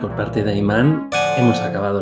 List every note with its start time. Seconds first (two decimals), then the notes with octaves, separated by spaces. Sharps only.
0.07 C2 A#2 E3
0.81 G#3 C#4
1.12 A2 D3 F3 D5 F#5 G#5